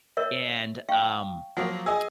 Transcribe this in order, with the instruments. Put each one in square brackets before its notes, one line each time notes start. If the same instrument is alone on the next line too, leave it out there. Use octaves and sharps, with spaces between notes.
[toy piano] A#4 C#5 E5
F5 G5 C#6
[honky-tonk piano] F3 F#3 A#3 [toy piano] F#5
[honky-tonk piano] G#4 D#5 G#5 [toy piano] E6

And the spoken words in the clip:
And um,